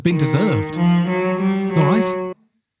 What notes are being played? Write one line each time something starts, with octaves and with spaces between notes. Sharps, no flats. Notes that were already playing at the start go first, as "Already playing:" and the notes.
D#3
F3
F#3
G3
F#3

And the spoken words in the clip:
been deserved. All right?